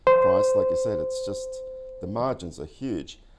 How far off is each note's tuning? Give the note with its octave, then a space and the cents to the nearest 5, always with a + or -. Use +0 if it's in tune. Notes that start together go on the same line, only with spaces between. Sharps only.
C5 -15